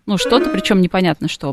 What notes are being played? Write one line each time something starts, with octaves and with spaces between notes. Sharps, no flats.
B4
C#4
A3
F4
D#4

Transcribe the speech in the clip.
Ну, что-то, причем непонятно что.